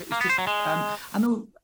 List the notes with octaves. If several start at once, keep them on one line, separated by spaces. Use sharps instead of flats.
A#3
B3
C5
F#3
G#3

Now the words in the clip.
It was just. Um, I know.